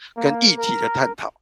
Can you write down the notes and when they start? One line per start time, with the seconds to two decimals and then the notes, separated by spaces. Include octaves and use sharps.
0.17 A#3
0.58 A#4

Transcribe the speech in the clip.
跟议题的探讨。